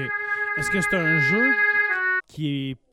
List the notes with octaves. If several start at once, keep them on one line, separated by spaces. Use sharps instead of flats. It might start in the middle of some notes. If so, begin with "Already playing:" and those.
Already playing: G#4
G#4
F#4